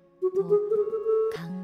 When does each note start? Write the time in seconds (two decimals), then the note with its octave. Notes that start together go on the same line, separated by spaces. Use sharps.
0.22 F#4
0.36 G4
0.50 G#4
0.70 A4
0.77 G#4
0.91 A4
1.05 A4